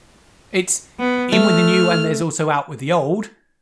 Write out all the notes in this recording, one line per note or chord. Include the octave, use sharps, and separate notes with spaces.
B3
A3 F6